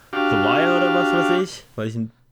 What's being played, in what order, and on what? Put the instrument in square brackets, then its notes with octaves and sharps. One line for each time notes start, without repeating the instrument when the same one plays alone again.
[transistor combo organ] D4 F#4 G4 F5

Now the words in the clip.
The Wire oder was weiß ich, weil ich ein,